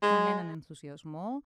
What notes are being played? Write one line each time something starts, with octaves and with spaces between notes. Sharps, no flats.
G#3